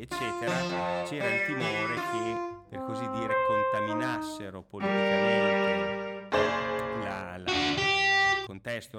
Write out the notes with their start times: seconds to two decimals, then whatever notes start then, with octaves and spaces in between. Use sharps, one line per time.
0.11 F4
0.47 F3
0.69 F2
1.20 G3
1.60 E3
1.97 F4
2.74 C4
3.28 C5
3.88 D#4
4.80 G3 A#4
6.32 F#1 G#4 C5 D5 G6 E7
7.48 D4 F#4
7.78 G4